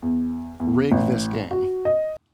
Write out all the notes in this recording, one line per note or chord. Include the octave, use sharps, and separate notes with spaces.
E2
E2
A1
F#4
D#5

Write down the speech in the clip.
rig this game